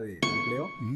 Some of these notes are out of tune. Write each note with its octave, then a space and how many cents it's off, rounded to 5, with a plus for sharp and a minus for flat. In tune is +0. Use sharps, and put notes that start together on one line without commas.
C#6 +5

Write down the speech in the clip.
de, de empleo,